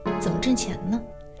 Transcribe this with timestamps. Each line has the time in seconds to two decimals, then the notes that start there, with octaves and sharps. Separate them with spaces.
0.06 F#3 G#3 A3 F4 G#4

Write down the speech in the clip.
怎么挣钱呢？